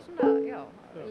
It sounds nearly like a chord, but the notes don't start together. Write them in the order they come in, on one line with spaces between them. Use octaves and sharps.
B4 C#4 A4